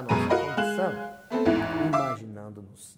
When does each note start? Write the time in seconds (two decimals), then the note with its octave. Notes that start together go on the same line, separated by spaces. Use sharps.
0.09 F#2 B2 G#3 B4 A#5 D#7
0.29 F#4 A#4 D#5 F5 B5
0.57 G#3 F5 F#6 E7 F#7
1.30 A3 B3 C4 A4
1.45 A1 E2 G#2 E3
1.93 E5 F5 D6 E6